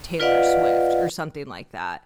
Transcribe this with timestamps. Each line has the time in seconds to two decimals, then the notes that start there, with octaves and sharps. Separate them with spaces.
0.20 F4 B4 D5 D#5 F5 F#5